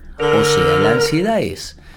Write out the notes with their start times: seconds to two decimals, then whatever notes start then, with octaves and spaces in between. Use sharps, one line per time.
0.20 D3 A#4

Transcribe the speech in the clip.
O sea, la ansiedad es